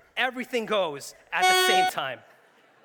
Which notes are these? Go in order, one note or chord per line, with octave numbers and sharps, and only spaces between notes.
F#4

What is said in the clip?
everything goes at the same time.